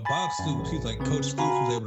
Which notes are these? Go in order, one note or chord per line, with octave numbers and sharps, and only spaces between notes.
G#5 B5 A6
F#2 D#3
A#1
C#3 C4 B4
F#4 F5 G#5 A#5 B5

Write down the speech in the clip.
Bob Stoops, he's like, Coach Stoops was able